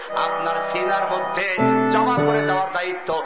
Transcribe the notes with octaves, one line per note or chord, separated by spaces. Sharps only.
E3 G3 D#5
C3 A3 D4 A4 A5
D3 A4 D5 F#5